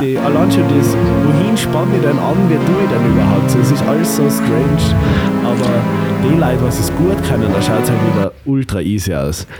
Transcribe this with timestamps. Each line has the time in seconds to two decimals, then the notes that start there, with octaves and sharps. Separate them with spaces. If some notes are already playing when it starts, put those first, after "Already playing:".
0.15 A2 F3 A#3 C#4
0.76 A2 F3 A#3 C#4
1.38 C3 F3 A#3
1.99 C3 F3 A#3
2.60 C3 D#3 G3 C4
3.21 C3 D#3 G3 C4
3.82 C#3 E3 A3
4.43 C#3 E3 A3
5.04 G#2 E3 G3 C4
5.66 G#2 E3 G3 C4
6.27 G1 F2 C#3 E3
6.87 G1 F2 C#3 E3
7.49 D#3 F#3 B3 D4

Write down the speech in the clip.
die, allein schon das, wohin spanne ich denn an, wie tue ich denn überhaupt? Es ist alles so strange, aber die Leute, was es gut können, da schaut es halt wieder ultra easy aus.